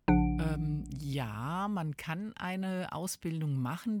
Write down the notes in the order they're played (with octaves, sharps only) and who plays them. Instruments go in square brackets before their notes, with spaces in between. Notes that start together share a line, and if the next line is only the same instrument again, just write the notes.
[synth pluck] A#1 C#3 F3 D4 F#5 D7